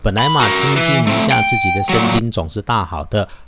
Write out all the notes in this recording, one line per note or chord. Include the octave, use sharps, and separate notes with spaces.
B5
F#4 A#4
E3 B4
A3 C4
G5
A#2 F#3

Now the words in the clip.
本来嘛，精进一下自己的身心总是大好的。